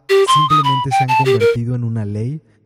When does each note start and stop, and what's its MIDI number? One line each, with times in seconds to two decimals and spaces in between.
0.10 0.24 67
0.27 0.48 84
0.50 0.61 87
0.64 0.83 83
0.91 1.02 79
1.08 1.24 81
1.25 1.36 67
1.40 1.50 70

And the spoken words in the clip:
simplemente se han convertido en una ley,